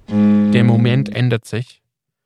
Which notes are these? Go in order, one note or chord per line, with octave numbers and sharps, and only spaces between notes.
G#2